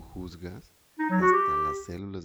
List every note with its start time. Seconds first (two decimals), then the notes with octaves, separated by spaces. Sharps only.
0.99 D#4
1.10 F#3
1.21 F#4
1.32 G4